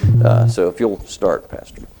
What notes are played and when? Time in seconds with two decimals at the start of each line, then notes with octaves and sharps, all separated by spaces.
0.03 G2
0.09 A2
0.14 A#2